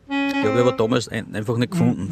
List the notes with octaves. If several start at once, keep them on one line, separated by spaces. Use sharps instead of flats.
C#4
C#4
C4